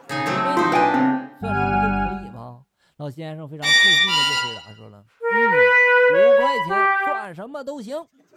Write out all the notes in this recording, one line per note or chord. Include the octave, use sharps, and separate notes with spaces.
C#3 D#4 G#5
F#3 A3 C4
E6
D#4 F4 C5
D4 G4 B4 G5 G#5
C#3 C4
G1 G3 F#5 G#5 F6 D#7
D6 A#6
B5 F6
A#4
B4
C#5
B5
G4